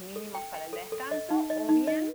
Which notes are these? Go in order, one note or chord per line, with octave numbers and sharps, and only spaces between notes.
A4
G5
G5
A4
A4
D#5
D#4
D#5
D#4
D#5